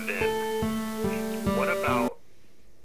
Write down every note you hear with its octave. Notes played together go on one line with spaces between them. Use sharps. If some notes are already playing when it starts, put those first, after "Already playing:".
Already playing: A3
A4
A3
G3
G3
B2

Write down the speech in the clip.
then what about